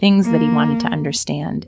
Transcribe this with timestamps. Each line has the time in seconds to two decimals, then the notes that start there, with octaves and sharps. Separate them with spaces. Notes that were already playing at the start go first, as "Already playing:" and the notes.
0.24 A#3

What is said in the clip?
things that he wanted to understand,